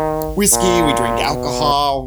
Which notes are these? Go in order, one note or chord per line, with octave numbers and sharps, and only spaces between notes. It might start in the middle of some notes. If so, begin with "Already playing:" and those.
Already playing: D#3
A#2
B2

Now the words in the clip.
whiskey, we drink alcohol.